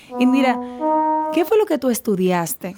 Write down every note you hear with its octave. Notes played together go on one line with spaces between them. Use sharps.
B3
D#4